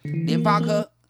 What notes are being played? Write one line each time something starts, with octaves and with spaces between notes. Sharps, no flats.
D3
E3
A#3
A#3
A#3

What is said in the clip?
联发科